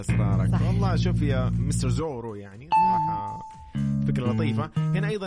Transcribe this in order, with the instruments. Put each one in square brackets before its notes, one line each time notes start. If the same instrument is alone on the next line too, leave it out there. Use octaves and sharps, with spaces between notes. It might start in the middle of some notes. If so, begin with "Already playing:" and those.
[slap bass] A#1 G#2 B2
[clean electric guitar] A5
C#2
A2
D#3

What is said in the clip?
أسرارك. صح. والله شوف يا مستر زورو يعني صراحة فكرة لطيفة. هنا أيضا